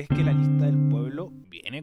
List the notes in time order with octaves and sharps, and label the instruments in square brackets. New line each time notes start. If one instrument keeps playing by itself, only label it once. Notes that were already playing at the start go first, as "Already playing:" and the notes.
[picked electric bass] D3 C4